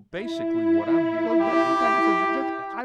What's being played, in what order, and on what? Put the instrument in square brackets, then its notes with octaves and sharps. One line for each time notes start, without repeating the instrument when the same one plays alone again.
[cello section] E4
[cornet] G4